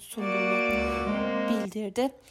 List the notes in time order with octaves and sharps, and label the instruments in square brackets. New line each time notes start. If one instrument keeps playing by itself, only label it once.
[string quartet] A#3 F#4 D5
[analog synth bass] C#2
[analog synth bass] G#3 [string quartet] A#3 C4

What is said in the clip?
sunduğunu bildirdi.